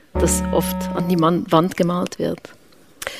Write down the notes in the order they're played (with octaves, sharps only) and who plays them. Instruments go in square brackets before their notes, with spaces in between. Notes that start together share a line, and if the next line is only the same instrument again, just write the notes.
[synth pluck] D2 [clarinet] F#3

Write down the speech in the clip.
das oft an die Wand gemalt wird.